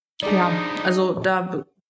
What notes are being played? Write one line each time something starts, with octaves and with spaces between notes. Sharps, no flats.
F3 G3 D4 D#4 G#4 D5 D#5